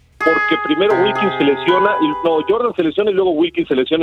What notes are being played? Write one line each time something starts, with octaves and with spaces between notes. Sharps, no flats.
G#4
C3
G#4
B4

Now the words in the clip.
porque primero Wilkins se lesiona, y, no, Jordan se lesiona y luego Wilkins se lesiona,